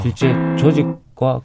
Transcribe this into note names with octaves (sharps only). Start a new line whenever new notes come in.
E3 C4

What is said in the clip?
실제 조직과